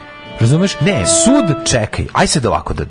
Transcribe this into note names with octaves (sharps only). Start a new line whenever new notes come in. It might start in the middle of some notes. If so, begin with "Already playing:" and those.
Already playing: D4 D5
E2 D3 F#3 A3
D4 D5
E4 E5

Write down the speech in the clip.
Razumeš? Ne, sud čekaj, aj sad ovako da...